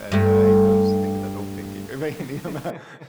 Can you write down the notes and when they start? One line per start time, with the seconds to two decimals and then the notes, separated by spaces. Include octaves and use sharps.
0.12 G2 A3